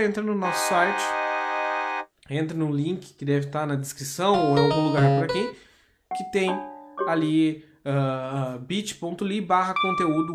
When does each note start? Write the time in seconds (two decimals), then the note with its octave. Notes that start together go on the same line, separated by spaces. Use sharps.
0.43 D#4 G4 C5 D#5 F#5 G#5
4.34 F4
4.57 A#4
4.71 D#4
4.98 C#3
5.29 B4
6.11 F#5
6.48 D4 C#5 D5 A5 B5 D#6
6.98 G4 C#5 D6
9.76 D6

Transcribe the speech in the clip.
entra no nosso site, entra no link que deve estar na descrição ou em algum lugar por aqui, que tem ali uh, bit.ly barra conteúdo